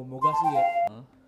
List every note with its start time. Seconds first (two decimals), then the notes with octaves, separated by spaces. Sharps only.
0.22 C6
0.33 A5
0.44 G5
0.55 F5